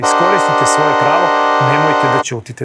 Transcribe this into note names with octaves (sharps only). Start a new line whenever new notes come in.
D4 G4 A#4 C5 D#5 F#5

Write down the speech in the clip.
Iskoristite svoje pravo, nemojte da ćutite.